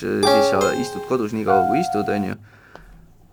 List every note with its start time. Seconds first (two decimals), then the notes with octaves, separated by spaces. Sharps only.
0.23 C#4 G#4 G5 D6
0.61 C5
1.48 F5 F#5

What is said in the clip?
siis sa istud kodus nii kaua, kui istud, on ju,